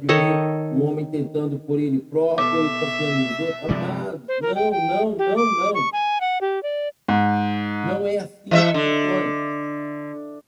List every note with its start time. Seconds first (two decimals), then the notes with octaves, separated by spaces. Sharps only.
0.09 D#3 A4 C#5 D#5
2.38 B2 A4 E5 D6
3.69 G1 C3 F3 G#3 D5
4.28 C5
4.42 A#4
4.55 G5
4.71 G5
5.19 G4
5.37 D6
5.74 C#6
5.93 G#5
6.21 F#5
6.41 G4
6.63 D5
7.08 G#2
8.51 E3 D#5 E5
8.74 D3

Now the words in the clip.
de ver o homem tentando por ele próprio e confiando nos outros. Amados, não, não, não, não. Não é assim que funciona.